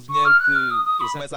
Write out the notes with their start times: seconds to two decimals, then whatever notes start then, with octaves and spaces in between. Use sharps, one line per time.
0.09 C#6
0.25 F6
0.39 F#6
0.54 F6
0.70 D#6
0.85 D#6
1.00 B5